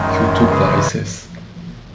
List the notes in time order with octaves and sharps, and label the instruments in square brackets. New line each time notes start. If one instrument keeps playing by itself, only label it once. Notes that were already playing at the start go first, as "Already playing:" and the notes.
Already playing: [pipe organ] F#2 D#3 G#3
C#3 E3 G#3 G#4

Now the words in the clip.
YouTube weiß es.